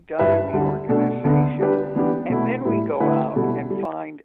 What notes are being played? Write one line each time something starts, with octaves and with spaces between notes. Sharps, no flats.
G2 G3 E4 B4 E5
D2 D3 G3
B2 A3 D4 A4
D2 D3 B3 D4
G3 D4 G4 B4
E3 B3 D4 G4
B2 A3 E4
A2 G3 E4
D3 A3 E4 B4
B2 G3 E4 A4
G3